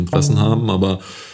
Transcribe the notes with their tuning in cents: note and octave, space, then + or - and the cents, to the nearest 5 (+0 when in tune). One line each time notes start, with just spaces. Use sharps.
D3 -35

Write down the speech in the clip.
Interessen haben. Aber